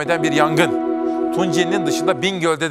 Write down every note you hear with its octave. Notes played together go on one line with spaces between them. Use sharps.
B3 E4 F#4